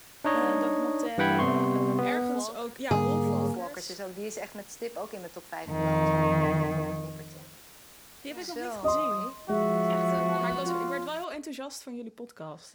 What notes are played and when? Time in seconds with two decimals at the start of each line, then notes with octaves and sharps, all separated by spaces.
0.24 D4 D#4 C#5 D#5
1.18 G2 E3 F#5 G5 B5 G#6
1.39 C3 G3 B3 C6 C#6
1.99 B3
2.91 G#2 D3 G3 A#3 G#4
5.70 F2 D#3
8.84 D#5 C6 D#6
9.49 F3 G#3 F#4 E5
10.64 F4